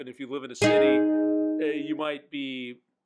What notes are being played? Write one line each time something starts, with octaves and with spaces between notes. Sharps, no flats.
D#4 G#4